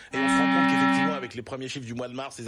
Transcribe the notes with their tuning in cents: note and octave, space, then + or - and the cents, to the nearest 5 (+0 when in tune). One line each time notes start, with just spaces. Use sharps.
G3 -45 C4 +40